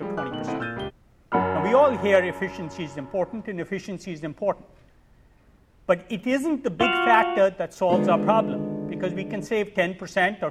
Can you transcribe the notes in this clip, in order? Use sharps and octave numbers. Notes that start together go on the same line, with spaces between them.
F3 G3 G#3 G#4
G#4 B4 G#5 D6 F6 F#6
B2 D#3 A3 F#7
C4 E4 A4 D#5 F#5
A#2 E6 F6 G6 A6 D#7
C#2 G4 G7
F#2 F#5 B5 F6
F4 F#4 F5
D3 D#3 G#3 B3 F4 C5